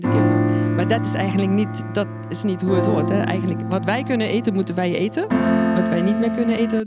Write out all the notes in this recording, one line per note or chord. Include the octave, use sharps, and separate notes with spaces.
A2 F3 D4
A2 F3 C4
F2 F3 A3